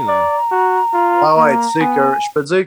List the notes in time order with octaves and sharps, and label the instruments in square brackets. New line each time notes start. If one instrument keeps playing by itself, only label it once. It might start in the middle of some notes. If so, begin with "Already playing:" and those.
Already playing: [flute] A#5
[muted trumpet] D5
F#4
F4
A#3
[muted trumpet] B3 [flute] G#5